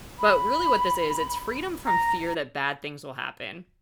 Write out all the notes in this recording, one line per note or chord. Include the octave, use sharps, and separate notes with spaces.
B5
A#5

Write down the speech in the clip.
But really what this is it's freedom from fear that bad things will happen